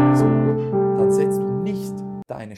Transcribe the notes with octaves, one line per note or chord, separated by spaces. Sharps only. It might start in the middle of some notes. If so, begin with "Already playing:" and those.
Already playing: C3 D4
A3
A4
G3
G3